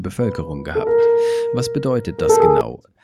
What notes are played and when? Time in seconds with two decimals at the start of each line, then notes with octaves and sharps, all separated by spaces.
0.20 B4
0.75 A4
0.87 A#4
2.19 A#4
2.29 A4
2.40 G#4